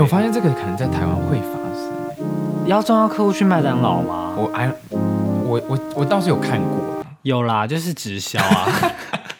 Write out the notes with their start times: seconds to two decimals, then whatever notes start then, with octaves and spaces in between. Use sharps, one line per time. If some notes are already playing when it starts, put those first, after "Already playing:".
0.13 F4 G#4
0.82 F2 C3 D#3 D#4 G4
1.16 D4 F4
2.18 D3 F3 G#3 D#4
2.53 D#4
2.87 D#4
3.55 C3 F3 A#3
4.92 G#2 F3 G#3 C4 D#4
5.27 D4
5.62 D#4
5.95 D4 F4
6.30 D3 G#3 C4 D#4 G4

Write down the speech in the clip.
我发现这个可能在台湾会发生诶。要重要客户去麦当劳吗？我哎，我我我倒是有看过啦，有啦，就是直销啊，